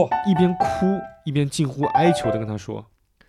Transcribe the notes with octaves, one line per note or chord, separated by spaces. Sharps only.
F#5 A5
F#5 A5
E5 G5
A5
G5
D5 F#5
C5 E5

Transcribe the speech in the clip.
一边哭一边近乎哀求的跟他说